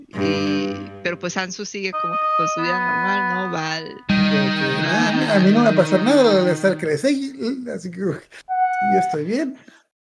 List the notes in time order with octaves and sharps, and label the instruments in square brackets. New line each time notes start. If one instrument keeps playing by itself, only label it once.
[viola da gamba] G2
[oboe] D#5
D#5
B3
[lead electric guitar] D#3 [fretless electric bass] G3
[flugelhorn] F#5